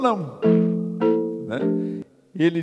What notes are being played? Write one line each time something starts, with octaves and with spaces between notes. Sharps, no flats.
F3 A3 E4 A4
A#3 E4 A4 C5
F3 A3 D4 G4 A#4